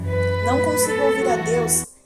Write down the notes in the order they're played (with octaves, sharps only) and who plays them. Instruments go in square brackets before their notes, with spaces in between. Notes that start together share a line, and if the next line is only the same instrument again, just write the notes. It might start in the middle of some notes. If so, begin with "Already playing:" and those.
Already playing: [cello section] F#2 E3
B4
A2 F#3
A4
E2 E3 F#4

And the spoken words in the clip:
Não consigo ouvir a Deus,